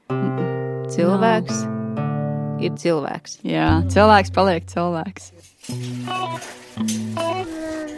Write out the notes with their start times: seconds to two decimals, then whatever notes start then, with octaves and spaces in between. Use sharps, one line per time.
0.10 C3
0.38 A#4
1.49 A2
1.97 D3
3.68 F#2 C4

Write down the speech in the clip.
Mm -mm. Cilvēks no. Ir cilvēks. Jā, cilvēks paliek cilvēks.